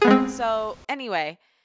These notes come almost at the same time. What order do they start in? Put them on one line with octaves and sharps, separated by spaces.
G#4 B3 G#3 C4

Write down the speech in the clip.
So anyway,